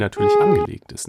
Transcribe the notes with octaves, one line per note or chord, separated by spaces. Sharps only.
G#4